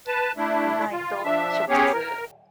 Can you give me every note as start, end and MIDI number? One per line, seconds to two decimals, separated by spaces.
0.07 0.32 71
0.07 0.32 81
0.37 0.85 57
0.37 0.85 62
0.37 0.85 64
0.92 1.23 65
1.24 1.65 53
1.24 1.65 62
1.24 1.65 76
1.69 1.92 59
1.69 1.92 61
1.69 1.92 67
1.69 1.92 68
1.69 1.92 73
1.92 2.24 70